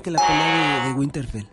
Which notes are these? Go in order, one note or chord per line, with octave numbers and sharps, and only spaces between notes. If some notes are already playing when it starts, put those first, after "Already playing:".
D#2 G#2 F#3 G#5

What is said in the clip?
que la pelea de, de Winterfell.